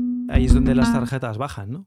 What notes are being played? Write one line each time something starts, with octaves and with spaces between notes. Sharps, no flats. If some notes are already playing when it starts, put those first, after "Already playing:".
Already playing: B3
B3
B3
B3
A#3